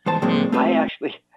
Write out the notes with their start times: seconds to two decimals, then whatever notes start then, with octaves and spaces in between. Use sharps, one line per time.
0.06 E2 G#2 C5 A5
0.22 A#2 F#3 G#3 A#3 C4
0.52 A3 C4 F4 G4 B4 E5